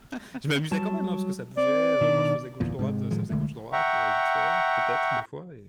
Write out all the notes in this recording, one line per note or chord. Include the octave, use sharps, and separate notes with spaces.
F#3 G3 A5
C4 D5
B2 D#3 D4
G1 E2 A#2
G#2 C3 G#3
A2 D#3 F3 G#3
B1 D3 G#3 A3
E5 F#5 G5 A#5 C#6